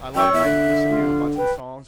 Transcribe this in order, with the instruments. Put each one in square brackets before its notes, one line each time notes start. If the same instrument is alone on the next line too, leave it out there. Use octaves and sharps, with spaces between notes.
[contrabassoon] F#2 [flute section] C#5 C#6 E6 [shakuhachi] G5
[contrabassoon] E2 [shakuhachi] E5
[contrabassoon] D3 [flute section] F#6
[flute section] F4
[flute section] B4 [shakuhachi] G5